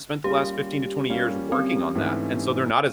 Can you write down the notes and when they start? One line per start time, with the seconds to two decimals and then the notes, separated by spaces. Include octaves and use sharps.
0.24 G3 A#3 C#4 F4 G4
1.10 G3 A#3 C#4 F4
1.52 C4
1.95 G#2 E3 A3 C#4